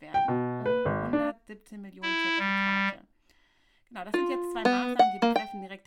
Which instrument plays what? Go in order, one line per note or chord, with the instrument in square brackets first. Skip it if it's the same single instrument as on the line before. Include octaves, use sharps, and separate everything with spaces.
[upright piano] G5
B2
B4
G#1
D4
[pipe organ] E4
G3
[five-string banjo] F4
B3
F#5
A#3
G5